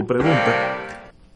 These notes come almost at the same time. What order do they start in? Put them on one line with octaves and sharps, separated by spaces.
A2 G3 A#3 C3